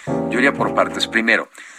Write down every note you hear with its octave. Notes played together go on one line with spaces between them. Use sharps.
E2 E3 A#3 C#4 G4
E2 E3 A#3 C#4 G4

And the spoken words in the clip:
yo iría por partes. Primero,